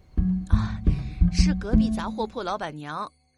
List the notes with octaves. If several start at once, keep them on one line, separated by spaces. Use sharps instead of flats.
F#3
A2
C#3
F3
F#3
A3